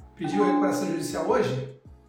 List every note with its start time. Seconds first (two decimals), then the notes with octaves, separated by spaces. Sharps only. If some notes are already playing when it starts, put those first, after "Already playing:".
0.24 C#4
0.32 D4
0.40 F#4
0.48 D4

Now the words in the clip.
Pediu recuperação judicial hoje?